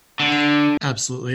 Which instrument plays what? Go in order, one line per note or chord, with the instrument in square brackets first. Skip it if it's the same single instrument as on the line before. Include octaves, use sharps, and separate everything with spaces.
[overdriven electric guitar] D3